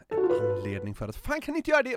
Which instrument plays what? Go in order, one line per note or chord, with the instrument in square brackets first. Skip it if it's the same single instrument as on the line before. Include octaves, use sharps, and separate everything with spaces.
[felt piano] A4
F#4
F4
B4